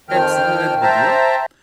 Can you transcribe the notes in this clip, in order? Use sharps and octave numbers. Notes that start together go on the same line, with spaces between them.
F2 D#3 F3 G5 F6
C5 E5 G5 A5 A#5